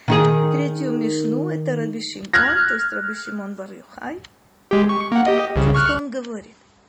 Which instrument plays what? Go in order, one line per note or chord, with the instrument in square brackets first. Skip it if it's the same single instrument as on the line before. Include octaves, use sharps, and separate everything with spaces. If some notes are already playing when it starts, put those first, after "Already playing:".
[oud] D#3 D#4 G#4
[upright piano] F6 F#6 G#6 A#6
[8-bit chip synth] G#3 G4
C#6
A#3 F#5
G4 D#5
C2 C#3
C#6 F6 F#6